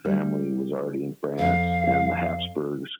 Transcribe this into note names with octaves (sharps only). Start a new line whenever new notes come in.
G3
F2 F5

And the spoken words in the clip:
family was already in France, and the Habsburgs